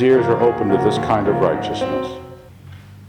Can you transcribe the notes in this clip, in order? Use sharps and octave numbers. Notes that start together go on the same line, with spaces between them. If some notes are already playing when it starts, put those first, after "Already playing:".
Already playing: F#4
C#3 F3 A#3
D#2 G#4
F#4
C#3 F3 A#3
F#4
D#2
C#3 F3 A#3
G#2
F#3 C4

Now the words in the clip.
ears are open to this kind of righteousness.